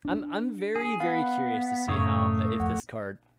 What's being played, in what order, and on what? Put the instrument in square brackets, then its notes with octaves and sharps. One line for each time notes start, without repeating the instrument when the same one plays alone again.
[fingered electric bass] D4
[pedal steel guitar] G#4
[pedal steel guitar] B3 [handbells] F5
[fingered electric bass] F#2 A2 C#3 [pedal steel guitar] A3 A#3 C#5 [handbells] D#6
[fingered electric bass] F2 [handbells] F#5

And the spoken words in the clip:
I'm I'm very very curious to see how uh, if this card